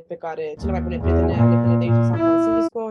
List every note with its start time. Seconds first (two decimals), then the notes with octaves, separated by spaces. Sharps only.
0.58 D#2
1.02 E2
1.34 A#2
1.86 A#2
2.16 E4